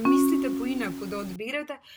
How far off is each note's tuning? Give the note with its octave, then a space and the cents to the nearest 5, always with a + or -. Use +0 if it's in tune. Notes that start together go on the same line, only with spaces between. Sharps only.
C#4 -10 F#4 -30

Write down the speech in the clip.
мислите поинаку, да одберете